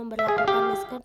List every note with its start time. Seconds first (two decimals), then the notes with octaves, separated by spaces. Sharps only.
0.19 E5
0.28 G#4
0.38 F5
0.48 G4